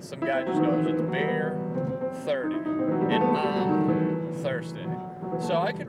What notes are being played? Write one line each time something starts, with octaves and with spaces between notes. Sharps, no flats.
E4
C4
F#3
D#3
E3
E3
E3
E3
F#3
G3
B3
C4
C4
C4
D#4
E4
D#4
C4
E3
F#3
G3
A3
B3
A3
G3
F#3
D#3
E3
F#3
F#3
E3
A3
E3
G3